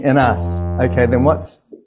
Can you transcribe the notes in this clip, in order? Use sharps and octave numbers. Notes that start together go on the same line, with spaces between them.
F2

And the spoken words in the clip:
in us. Okay, then what's